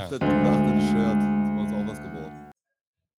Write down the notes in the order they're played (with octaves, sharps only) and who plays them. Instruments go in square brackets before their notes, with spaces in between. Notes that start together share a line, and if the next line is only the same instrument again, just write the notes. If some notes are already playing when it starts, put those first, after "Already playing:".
[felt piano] D2 [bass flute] G#3